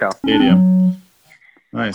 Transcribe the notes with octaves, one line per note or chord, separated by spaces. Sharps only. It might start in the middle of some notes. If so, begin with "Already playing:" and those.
C#4
D4
C4
F#3